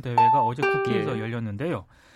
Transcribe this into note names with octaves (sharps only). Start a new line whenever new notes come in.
A5
G4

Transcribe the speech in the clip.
대회가 어제 국회에서 예. 열렸는데요.